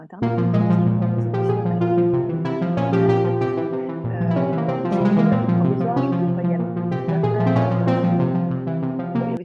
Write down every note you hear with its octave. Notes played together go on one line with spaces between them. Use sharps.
A#2 A#3
F3
A#2 G#3
F3
A#2
F3
A#2
F3 G4
A#2 G#4
F3
A#2 F4
F3
C3
E3
C3 E4
F3
A#2 C#4
F3 G4
A#2 G4
F3
C3 G4
E3
C3
E3
A#2
F3
E4
C3 C#4
E3
A#3
C3 C4
F3
G3
C3 G#3
E3 A#3
A#2 C4
F3
C3
F3
C3 C#4
F3
C3
F3
A#2
F3
C3 G4
E3
A#2 G#4
F3
C4
A#2 C#4
F3
A#2 C4
F3
C3
F3
C3
E3
C3
F3
C3 A#3